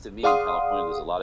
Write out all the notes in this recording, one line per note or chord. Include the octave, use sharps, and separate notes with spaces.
G#4 D5 F5 F#5 C6 D#6